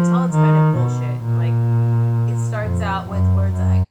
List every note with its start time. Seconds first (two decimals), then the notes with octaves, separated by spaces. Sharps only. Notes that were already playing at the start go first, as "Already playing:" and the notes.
Already playing: F3
0.31 D#3
0.77 B2
1.23 A#2
2.60 F2
3.05 F#2
3.51 F#2